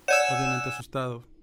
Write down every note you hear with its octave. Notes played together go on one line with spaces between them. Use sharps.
C#5 D5 F#5 G#5 E6 E7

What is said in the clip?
obviamente asustado,